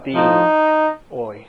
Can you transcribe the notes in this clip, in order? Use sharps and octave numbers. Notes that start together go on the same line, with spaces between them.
A2 F3 D#4